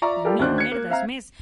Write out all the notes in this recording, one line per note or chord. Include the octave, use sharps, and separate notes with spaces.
F4 D5 E5 A#5 C#6
G3 F4 G4 A4 A#4 D5
D2 D#3 C#4 D4 C5 F#6
G#6 C#7
A#3
C4 E5 F5 A#5